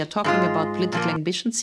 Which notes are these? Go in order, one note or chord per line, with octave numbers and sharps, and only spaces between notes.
G#2 G#3 F4
A#2 F3 A#3